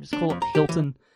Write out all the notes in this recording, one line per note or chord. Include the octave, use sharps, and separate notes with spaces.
D4
F2
A#5
G4
E3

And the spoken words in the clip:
Just call it the Hilton.